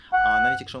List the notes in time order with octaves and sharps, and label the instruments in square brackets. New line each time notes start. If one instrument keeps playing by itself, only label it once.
[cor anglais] F#5